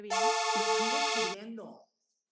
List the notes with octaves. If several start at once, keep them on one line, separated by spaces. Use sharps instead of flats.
A4 F5 A5 C#6 D#6